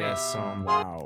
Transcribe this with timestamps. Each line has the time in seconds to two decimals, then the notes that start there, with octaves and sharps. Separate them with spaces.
0.01 B2 G4 E5
0.67 A#2 F4 G#4 C6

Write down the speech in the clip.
guess. Um, Wow.